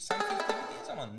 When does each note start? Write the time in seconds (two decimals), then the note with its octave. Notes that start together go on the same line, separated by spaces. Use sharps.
0.11 A4
0.20 G#4
0.30 G4
0.40 E4
0.49 A4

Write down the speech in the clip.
Sen filtrelediğin zaman